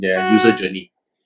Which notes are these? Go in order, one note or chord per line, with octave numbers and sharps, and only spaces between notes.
F#4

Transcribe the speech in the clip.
their user journey